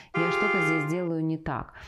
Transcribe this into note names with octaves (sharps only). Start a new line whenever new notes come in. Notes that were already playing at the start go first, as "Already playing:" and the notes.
F4 G4 G#4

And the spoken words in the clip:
я что-то здесь делаю не так.